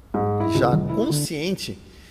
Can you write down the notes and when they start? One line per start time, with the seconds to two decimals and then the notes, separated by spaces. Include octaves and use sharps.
0.14 G#2
0.40 E4
0.55 C#2
0.73 F1
0.89 E4
1.09 D3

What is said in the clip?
já consciente